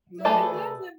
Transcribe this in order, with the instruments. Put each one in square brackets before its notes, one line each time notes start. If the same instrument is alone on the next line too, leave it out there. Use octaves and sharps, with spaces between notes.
[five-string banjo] A3 G#4 A4 B4 D5